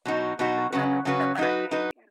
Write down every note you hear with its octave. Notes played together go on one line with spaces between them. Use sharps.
B2 F#3 D#4 F#4
B2 F#3 D#4 F#4
C#3 F#3 C#4 F#4 B4
C#3 F#3 C#4 F#4 B4
F#3 D#4 F#4 B4
F#3 D#4 F#4 B4